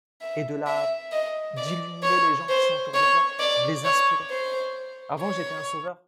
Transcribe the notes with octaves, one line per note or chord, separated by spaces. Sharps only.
E5
E5
D#5
D5
C#5
C5
C#5
D5
C#5
C5
C#5